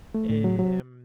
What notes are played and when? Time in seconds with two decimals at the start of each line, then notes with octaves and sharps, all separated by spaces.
0.15 A3
0.29 A2
0.44 F#3
0.59 F#3